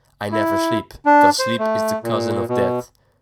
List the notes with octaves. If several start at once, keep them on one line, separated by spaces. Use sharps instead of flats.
E4
D4
C5
A3
A#2
B2